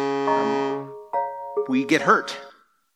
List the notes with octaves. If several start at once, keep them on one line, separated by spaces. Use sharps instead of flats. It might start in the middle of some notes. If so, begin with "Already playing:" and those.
Already playing: C#3
D#5 A#5 C#6
G#4
C#5 F5 A#5
G#4
C#5 F5 A#5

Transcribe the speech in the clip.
um, we get hurt